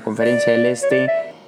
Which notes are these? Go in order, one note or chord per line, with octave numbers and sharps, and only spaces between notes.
D5
C#5
D5
E5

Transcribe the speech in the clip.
Conferencia del Este,